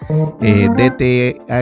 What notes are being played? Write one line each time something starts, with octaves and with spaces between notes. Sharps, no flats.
D#3
A3
A#3
C4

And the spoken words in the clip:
eh, DT,